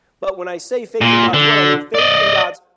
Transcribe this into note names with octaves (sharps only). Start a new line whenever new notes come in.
A#2
D3
D5 D#5